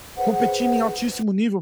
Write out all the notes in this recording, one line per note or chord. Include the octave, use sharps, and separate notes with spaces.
G#4 B4 C5 F#5